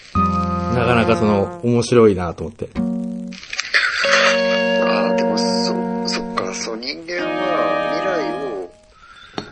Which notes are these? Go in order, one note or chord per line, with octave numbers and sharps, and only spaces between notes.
F2 F3 G3 D#6
F#3 A#3
F#3 A#3 C#5
E2 G#3 D#4 D5 D#5 F5 G#5